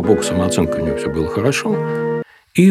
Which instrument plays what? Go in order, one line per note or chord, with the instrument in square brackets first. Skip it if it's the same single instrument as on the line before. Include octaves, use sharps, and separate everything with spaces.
[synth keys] D3 G#3 B3 F4 G#4 [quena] B4
[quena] D5
D5
A#4
A#4
[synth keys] D#3 A#3 F4 [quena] A#4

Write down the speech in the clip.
богу, самооценка у него все было хорошо. И